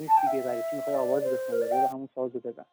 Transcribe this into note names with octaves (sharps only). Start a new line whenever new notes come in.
A5
G5
E5
D5
D5
C5
A#4
D5
G5